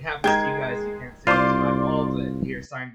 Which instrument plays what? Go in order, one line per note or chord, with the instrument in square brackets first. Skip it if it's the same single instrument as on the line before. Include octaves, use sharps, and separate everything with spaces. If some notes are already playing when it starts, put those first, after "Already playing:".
[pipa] D#3 G5 [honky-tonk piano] G#3 G#6
[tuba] C2 [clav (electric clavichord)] F4 C5 [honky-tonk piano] D5 C6 D6